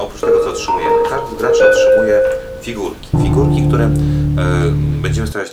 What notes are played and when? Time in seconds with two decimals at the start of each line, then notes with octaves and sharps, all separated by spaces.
0.23 A#4
0.68 A#5
0.86 A#4
1.44 A#4
1.60 C5
3.13 D1 D3 F3